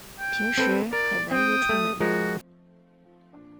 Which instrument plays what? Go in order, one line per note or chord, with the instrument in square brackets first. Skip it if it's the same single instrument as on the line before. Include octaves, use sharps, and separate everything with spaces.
[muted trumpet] G5
[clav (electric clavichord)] C4 A4 B4
[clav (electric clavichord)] A#4 [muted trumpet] D5
[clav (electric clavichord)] C4 [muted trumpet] G5 [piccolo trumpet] D#6
[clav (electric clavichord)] A3
[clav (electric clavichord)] F3 G#3 A#4 [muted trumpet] F#4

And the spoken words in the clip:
平时很难约出门。